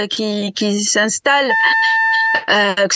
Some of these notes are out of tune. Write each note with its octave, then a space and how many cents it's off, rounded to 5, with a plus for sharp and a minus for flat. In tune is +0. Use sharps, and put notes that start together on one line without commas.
A5 +30